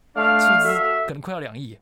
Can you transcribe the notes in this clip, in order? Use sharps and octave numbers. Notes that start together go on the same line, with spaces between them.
A3 D4 F5
F#4 A4 E5